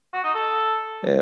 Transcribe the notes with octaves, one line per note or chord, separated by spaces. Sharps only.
F#4
D#4
A4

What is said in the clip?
E,